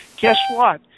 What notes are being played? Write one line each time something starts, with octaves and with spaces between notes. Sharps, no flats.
G5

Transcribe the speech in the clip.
guess what?